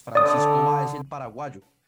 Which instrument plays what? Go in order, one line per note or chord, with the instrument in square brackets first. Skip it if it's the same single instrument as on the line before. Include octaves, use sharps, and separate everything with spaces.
[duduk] D3 [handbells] D5 D#6